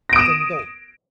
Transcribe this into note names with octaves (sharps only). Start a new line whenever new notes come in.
D#6 A#6 D7 E7